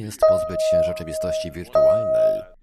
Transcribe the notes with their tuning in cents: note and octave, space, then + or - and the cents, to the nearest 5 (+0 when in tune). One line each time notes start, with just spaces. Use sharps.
D#5 +20
D#5 +30